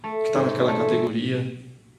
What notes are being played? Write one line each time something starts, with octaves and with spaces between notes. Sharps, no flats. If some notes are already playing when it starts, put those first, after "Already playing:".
A3
G#2
A3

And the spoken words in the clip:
que está naquela categoria